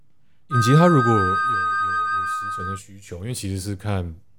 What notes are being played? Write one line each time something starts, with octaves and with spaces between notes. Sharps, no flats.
D#6 G6